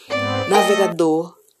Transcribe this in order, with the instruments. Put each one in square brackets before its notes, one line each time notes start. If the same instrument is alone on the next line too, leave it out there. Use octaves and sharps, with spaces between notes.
[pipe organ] G#2 B3 C4 [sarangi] D5
[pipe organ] A3 A4 [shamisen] A#4 G5 G#5 [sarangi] D#5